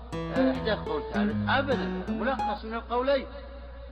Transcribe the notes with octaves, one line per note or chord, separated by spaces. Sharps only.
E3
C4
E2
A4
G#3
G#2
F#3
A3
G#5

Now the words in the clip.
آه، إحداث قول ثالث؟ أبدا ملخص من القولين.